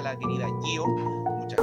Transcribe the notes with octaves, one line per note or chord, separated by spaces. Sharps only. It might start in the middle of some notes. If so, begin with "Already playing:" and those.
Already playing: B2 F#3 A#3 B5
B2 F#3 A#3 D6
B5
B5
A#2 F3 A#3 D4 A#5
A#5
F#5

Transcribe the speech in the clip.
la querida Gio. Muchas